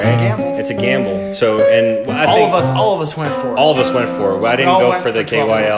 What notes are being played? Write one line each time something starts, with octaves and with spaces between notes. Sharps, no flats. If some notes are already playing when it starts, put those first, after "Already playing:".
A#2
C#4
G3
C#5
B3
F5
C3
B3 C4
E3 F3 C4
D2 D#3